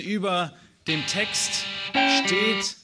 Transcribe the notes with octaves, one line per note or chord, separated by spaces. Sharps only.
G3 G#4
C#4 E4 C#5 G5
G3 A#4 B5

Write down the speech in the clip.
über dem Text steht